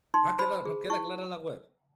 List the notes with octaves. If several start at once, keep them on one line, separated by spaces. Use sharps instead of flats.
D#4 C6
C5 B5
G#4
E4 C#6